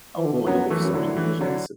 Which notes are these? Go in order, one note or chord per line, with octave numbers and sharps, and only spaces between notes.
E3
D3
B2
A2
F#2 F#3 B3
E3 A3
F#2
A2 D3 F#3
E3
D3 F#3